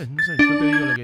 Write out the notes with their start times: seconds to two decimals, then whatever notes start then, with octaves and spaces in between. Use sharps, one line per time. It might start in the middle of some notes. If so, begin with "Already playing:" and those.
0.19 A6
0.39 D4
0.73 G#6